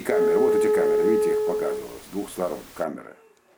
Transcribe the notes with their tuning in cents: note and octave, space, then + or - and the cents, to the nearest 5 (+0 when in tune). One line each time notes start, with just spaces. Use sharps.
G#4 +45